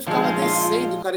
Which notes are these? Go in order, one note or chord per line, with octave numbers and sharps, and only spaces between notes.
A#2 F3 G#3
G#4
F4
F4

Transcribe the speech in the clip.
ficava descendo, cara,